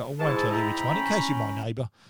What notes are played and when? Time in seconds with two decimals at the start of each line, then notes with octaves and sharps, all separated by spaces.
0.19 G#2 E4 A5
0.52 G5 A#5 B5
0.88 C#4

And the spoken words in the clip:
I won't tell you which one, in case you're my neighbour.